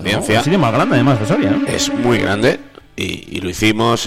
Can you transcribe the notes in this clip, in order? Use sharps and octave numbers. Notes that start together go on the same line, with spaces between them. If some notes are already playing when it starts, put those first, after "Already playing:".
C#4 D4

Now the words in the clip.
Audiencia. El sitio más grande, además, de Soria. ¿no? Es muy grande y, y lo hicimos.